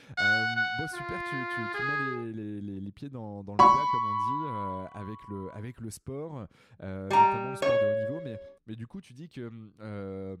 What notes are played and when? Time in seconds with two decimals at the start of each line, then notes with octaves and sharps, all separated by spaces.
0.18 F#5
0.56 F#5
0.93 F4
1.74 G#4
3.59 B5 C#6
7.10 G3 A#5
7.62 C#5